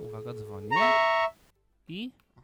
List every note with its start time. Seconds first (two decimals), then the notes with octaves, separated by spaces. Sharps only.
0.72 A#5
0.76 C#6
0.81 E5